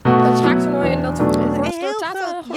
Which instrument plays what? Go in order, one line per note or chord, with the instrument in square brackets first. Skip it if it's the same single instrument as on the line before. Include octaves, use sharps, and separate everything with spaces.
[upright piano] B2 A3 F#4
F#3 B3 E4 B4
E2 E3 D4
E2 B2 F#3 A3 D4